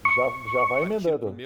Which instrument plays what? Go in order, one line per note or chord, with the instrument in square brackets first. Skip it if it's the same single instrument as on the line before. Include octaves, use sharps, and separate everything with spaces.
[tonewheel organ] C#6